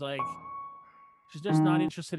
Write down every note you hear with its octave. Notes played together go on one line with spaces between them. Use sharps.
C#6
D#3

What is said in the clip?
like, she's just not interested